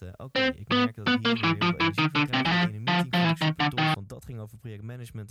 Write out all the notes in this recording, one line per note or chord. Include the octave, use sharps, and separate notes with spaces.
C4
B3
B3
A#3
E3
F3
E3
D#3
D3
C3
E3
F3
F3
F3
E3
D#3
D3
D#3